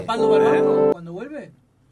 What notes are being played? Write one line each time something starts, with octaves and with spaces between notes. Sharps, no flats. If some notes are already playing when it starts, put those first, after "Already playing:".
D3 G3 C4 A4